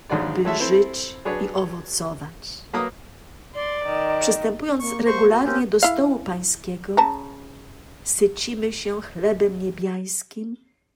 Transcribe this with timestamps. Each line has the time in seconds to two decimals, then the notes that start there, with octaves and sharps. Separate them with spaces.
0.09 A#1 D#2 G#2 F#3 F#4 D5
0.45 F#3 G#3 A3 A4 E5
0.60 C4 E4 A4 C5
1.25 F#3 D4 G#4 B4 C#5
2.73 F#3 A#3 B4 A#5 D#6
3.55 D5 C6
3.86 D#3
4.80 A#3 C#6
5.06 C5 C#6
5.29 F#4
5.45 A#3 C4 C#4 G4
5.83 E4 F5
6.97 C#3 A5 A#5